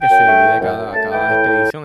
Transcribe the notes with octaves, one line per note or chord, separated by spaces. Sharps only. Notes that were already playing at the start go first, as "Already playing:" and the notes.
Already playing: G5
F#2
A3
E3
F#2
F#2
A3 A5
E3 G5
A2
A2